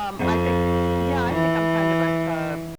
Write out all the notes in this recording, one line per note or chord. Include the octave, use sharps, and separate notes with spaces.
F2
E3